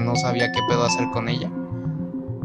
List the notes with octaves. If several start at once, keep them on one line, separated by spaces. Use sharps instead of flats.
F#5
A6
B5
A5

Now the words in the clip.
no sabía qué pedo hacer con ella.